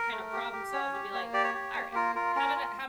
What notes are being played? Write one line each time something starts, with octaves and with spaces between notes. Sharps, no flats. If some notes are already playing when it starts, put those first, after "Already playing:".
Already playing: A#4
A3
G4
G4
C#4 C#5
G4
A#3 C#5
G4 D5
C#5
G4
A#3
F4 A#4
F4 A#4
C#4 A#4
F4